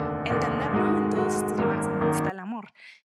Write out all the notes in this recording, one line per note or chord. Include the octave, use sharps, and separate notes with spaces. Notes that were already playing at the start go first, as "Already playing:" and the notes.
Already playing: F1 D#2 D3
F1 D#2 D3
G#2 D#3 G#3 D#4 F#4
G#2 D#3 G#3 D#4 F#4
G#1 F#2 D#3 A#3
G#1 F#2 D#3 A#3